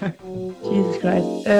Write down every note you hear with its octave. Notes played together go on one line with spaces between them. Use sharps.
F#3
A2 G3 F4 G4 A4 B4
F#3 A#3 C#4 D#4 F4 G#4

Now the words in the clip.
Jesus Christ.